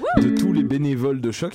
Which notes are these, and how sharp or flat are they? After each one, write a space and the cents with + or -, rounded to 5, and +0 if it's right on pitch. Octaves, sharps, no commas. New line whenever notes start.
A3 -15 C#4 +0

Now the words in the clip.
de tous les bénévoles de choc.